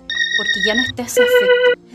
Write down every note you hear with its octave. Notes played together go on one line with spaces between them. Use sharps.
A#6
B4